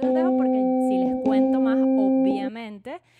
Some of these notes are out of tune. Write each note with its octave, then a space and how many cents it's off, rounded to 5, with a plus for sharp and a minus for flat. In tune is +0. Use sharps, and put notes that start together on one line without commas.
C4 -30
C4 +15